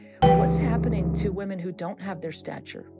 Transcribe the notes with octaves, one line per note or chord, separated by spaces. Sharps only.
C#2 E3 G3 B4 G5